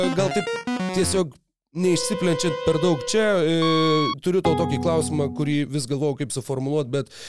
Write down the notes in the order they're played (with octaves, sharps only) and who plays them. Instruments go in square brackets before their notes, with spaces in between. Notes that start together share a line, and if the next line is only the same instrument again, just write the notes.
[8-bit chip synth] C4
C#3
F5
A#4
B3
F#3
F2
[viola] B4 C5
[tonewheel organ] C#6
[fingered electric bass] F#2 C3 [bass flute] B3 [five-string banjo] G#4